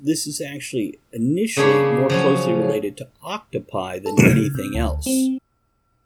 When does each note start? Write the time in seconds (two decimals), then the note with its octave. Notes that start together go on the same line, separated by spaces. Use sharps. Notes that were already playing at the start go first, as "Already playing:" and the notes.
1.57 C#3 A#3 D4 G#4 C#5 B5
2.10 F3 F#3 C#4
4.06 A4
4.26 C#3
4.55 C3
4.75 D2
5.06 C4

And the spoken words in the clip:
This is actually initially more closely related to octopi than anything else.